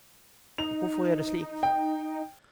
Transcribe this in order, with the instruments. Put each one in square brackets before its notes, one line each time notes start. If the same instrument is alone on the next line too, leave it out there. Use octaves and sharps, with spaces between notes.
[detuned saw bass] D#4 [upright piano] F7
[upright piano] G5